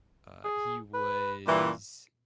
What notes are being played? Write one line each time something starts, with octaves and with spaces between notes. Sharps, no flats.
G#4
B4
A#2 E3 G3